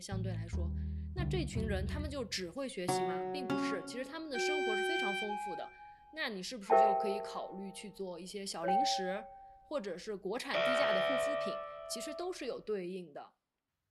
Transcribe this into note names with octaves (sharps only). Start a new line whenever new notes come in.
A1
D#2 G3
C2 D3 G3
E1 C2 F#3
F#3
C#4
F#4 G5 G6
G#5
G4 A#4 C5 E5 G5 A5
C#5 G5
D5 E5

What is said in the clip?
相对来说，那这群人他们就只会学习吗？并不是，其实他们的生活是非常丰富的。那你是不是就可以考虑去做一些小零食？或者是国产低价的护肤品，其实都是有对应的。